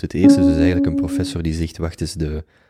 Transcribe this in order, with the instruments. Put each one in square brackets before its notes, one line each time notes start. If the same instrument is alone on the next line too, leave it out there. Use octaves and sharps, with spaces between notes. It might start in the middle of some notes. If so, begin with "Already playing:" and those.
[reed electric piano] C#4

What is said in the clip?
Het eerste is dus eigenlijk een professor die zegt, wacht eens, de